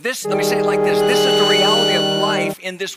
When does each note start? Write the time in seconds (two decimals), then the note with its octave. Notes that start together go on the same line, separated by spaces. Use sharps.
0.25 D#3 G3 G#4
1.07 F#6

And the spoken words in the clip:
This, let me say it like this this is the reality of life in this